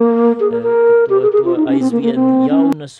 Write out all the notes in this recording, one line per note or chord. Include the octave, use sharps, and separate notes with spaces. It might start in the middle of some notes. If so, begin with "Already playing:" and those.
Already playing: A#3
G#4
A#4
A#4
G4
G#4
G#4
F4
D#4
C#4
C4
A#3
A#3
C4
C#4